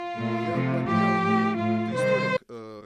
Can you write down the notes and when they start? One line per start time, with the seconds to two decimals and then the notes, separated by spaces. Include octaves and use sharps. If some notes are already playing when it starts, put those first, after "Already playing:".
Already playing: F4
0.16 A#2 A3
0.51 C3 F3 A3
0.86 A2 F3 A3 G4
1.22 A2 A3
1.57 A2 A3 F4
1.93 C3 D#3 G3 C5